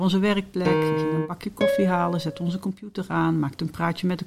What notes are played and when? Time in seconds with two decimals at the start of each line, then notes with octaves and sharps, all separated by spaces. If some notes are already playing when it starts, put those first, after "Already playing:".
0.65 D#3
1.61 C#5